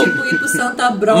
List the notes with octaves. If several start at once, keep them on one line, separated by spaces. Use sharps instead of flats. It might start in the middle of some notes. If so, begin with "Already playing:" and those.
Already playing: F#6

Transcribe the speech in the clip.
Oh, tipo, ir pro Santa Bronx.